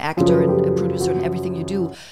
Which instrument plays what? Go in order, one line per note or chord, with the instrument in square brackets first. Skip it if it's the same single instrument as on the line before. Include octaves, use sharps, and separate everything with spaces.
[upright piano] F#2 C#3 F3 [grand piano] F4
[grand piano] B4
A4
G4
F#4